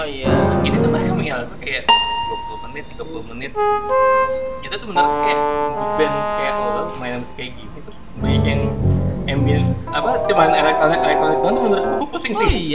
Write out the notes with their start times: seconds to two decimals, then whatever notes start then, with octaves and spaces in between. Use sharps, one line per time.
0.24 F#1 F2 C#3 F3 G3 G#3
0.70 A#2 D#3 F#3 A#3
1.89 A#5
3.57 G#4
3.90 C5
4.96 D3 A5
5.76 G#3
8.18 C#2 G2 D3 A3
8.78 F#1 F2
9.33 F2 A#2 C4
9.87 E4
10.02 D#3
10.24 G4
10.38 F#3
10.61 E4
10.83 F#4
10.95 C3
11.16 D#4
11.52 F4
11.83 A2